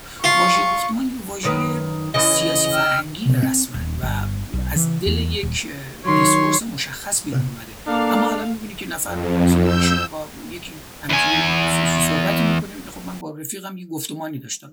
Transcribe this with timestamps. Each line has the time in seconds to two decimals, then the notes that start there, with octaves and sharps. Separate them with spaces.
0.24 F4 C#6
1.43 F#2 D#3 B4
2.14 C#3 E3 D#5
2.72 G5 E6 F6
3.43 C4
3.74 D#1
4.03 G1
4.53 B1
4.76 E3
5.06 E2
5.43 D#1
6.05 D#3 F#3 C#5 C6
7.87 A#3 D4 A4 F5
9.07 F2
9.61 E6 G6
11.09 E2 G#5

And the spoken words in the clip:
واژه گفتمان یه واژه سیاسی فرهنگی رسما و از دل یک discourse مشخص بیرون اومده. اما حالا می‌بینی که نفر مثلا میشونه با یکی همینطوری صحبتی می‌کنه که خب من با رفیقم یه گفتمانی داشتم.